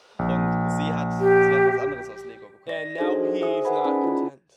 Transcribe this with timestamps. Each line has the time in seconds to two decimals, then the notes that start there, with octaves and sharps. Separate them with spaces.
0.19 A#1
1.20 G4
2.69 D5 A#6
2.98 D4 D#4 F#4 G#4 A4 C5
3.41 G#4 C5 E5 G#5 D#6
3.65 A#4 B4 F#5 G#5 B5
3.84 C#4 D#4 G#4 D5 A5 B5
4.04 E4 F4